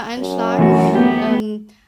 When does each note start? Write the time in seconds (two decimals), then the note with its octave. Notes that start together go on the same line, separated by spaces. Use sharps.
0.18 F#2
0.59 E3 A3 F#4
0.95 B3 G4